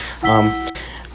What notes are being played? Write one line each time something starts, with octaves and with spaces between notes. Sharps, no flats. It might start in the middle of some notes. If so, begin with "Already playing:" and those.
E4 F#5 E6 B6 G7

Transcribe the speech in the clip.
Um,